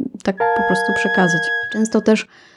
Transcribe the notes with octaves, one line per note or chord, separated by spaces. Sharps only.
A#4 F5 A5 G#6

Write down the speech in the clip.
tak po prostu przekazać. Często też